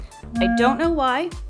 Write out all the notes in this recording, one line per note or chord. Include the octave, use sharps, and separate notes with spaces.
A#3